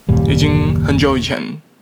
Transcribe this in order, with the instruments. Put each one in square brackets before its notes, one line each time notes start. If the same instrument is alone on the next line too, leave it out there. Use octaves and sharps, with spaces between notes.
[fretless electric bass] F#1 D#2 A#2 G3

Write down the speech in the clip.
已经很久以前